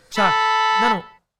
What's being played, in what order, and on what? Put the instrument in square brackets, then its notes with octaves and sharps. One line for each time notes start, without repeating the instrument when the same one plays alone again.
[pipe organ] A4 B5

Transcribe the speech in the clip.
O sea, no, no